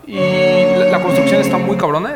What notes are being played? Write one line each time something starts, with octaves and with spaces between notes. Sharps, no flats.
D3 F#3 A#3 C#5
C#3 F#3 A3 C4 C#5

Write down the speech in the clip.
Y la, la construcción está muy cabrona.